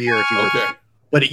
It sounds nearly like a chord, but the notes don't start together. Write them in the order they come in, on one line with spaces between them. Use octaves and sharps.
G#5 C#6 F6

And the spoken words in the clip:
year, if you were. Okay. But